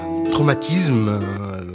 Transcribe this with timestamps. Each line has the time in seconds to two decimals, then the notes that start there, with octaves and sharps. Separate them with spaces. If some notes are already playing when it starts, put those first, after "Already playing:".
Already playing: E3 D4
0.25 A3 D4
0.74 C#4
1.21 F4 A#4